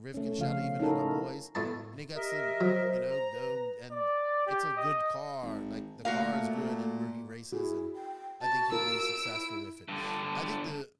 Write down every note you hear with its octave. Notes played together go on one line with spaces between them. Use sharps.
A3 C#4
C#3 F3 F5
C#4 D#4 E4 F#4 A4 A#4
A2 B3 A5
G4 A#4 D#5 E5
F#3 C5
A#5
B4
D5
G4
D#5
G#1
A#2 A3 F#4 A#4 F5
E4 F#4 G#4
G5
F#4 A5
F4 A#4 E6 D7
E4
G2 D3